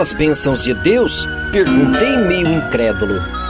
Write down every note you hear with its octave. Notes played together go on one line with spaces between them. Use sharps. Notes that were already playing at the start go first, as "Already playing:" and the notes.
D#3 G3 B3 C4 E4
A4 D5 D#5 F#5
G#2 E5 F5